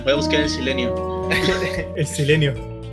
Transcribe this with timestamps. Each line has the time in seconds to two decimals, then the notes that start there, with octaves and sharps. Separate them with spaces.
0.12 D#4
0.65 F#3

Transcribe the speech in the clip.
Voy a buscar el silenio. El silenio.